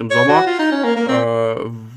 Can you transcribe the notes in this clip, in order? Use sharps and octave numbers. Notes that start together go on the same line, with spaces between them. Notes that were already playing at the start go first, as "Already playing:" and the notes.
C#5
F#4
F4
D#4
C#4
A#3
A#3
C4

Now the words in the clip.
im Sommer. Äh,